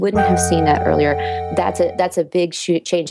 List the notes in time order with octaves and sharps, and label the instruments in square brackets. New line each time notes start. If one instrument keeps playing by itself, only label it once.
[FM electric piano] F2 A4 D#5 F#5 G5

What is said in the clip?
wouldn't have seen that earlier. That's a that's a big change.